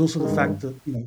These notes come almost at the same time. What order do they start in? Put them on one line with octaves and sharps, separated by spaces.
D#3 G#3 G2